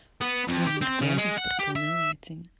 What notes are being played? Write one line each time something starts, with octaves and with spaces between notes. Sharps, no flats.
B3
F2
G4
C4
C#3
G#3
F#5
G4
E5